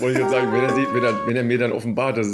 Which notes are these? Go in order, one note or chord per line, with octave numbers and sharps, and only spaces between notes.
G4 A#4
A#4
A#4
G4 C5
C#5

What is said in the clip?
Wollte ich jetzt sagen, wenn er, wenn, er, wenn er mir dann offenbart, dass er